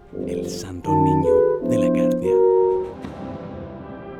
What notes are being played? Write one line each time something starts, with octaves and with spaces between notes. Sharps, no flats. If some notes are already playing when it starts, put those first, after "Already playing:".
G1 F2
F#2 D#3 A5
F#4 G#4 A4 B4
F3 B3 D4 E4 C5
F#4 A#4